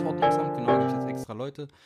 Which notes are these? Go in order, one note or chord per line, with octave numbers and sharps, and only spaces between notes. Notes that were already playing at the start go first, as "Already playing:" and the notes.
Already playing: D3 F3
D3 A#4 D5 G#5
C3 G4 A#4 D5 G#5